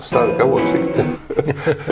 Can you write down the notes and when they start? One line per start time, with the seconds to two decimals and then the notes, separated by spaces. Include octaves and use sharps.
0.12 D#2 A2 F3 B4
0.57 D#3 F3 F#3 B3 C#4 E4
0.96 D#3 B3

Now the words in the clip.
starka åsikter